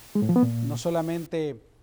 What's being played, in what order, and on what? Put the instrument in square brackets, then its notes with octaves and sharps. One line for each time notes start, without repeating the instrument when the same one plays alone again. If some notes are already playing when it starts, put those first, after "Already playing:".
[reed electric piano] G#3
A2
F3
B3
A#2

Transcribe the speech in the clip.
eh, no solamente